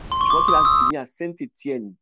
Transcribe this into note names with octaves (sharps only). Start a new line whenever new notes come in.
C6
C#6
D6
D#6
E6